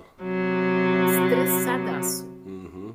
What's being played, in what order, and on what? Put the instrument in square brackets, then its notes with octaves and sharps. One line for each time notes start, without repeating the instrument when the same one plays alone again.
[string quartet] C3 F#3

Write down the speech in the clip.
isso. Estressado. Estressadaço. Uhum.